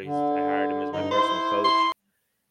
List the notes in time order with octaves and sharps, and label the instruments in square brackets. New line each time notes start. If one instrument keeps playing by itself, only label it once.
[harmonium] D3
[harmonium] G2 [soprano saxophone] D#4
[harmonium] E4 [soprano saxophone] C5
[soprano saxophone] C6